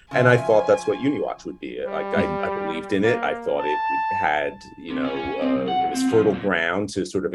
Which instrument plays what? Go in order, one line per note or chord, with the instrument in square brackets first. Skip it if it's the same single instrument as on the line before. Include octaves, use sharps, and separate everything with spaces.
[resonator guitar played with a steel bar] C#3 F3 E5 [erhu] G#5
[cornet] G3
A#3
A5
[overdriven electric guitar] C3
C#4
C#4
C4
B1
F#5
A#2
C4
F3
C2
A#2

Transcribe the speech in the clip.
And I thought that's what UniWatch would be. Like mm-hmm. I, I, believed in it. I thought it, it had, you know, uh, it was fertile ground to sort of